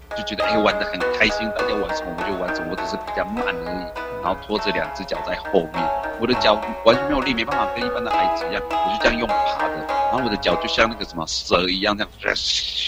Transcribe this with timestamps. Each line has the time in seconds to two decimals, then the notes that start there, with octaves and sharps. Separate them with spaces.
0.11 G#3
0.40 C#4 G#4 D#5
0.70 G#3
1.00 B3 F#4
1.29 G#3
1.59 B3 F#4
1.89 D#3
2.18 F#3 A3
2.48 D#3
2.78 F#3 A3
3.07 G#3
3.37 B3 E4
3.42 B4
3.66 G#3
3.96 B3 E4 B4
4.26 C#3
4.55 F#3 A3
4.84 C#3
5.15 F#3 A3
5.45 D#3
5.74 F#3 A3 C#4
6.03 D#3
6.33 F#3 A3 C#4
6.62 F#3
6.93 C#4 F#4 C#5
7.22 F#3
7.51 C#4 F#4 C#5
7.81 B3
8.11 E4 G#4
8.41 B3
8.71 E4 G#4
9.00 D#3
9.29 G#3 C#4
9.59 D#3
9.89 G#3 C#4
10.18 C#3
10.48 E3 G#3
10.78 C#3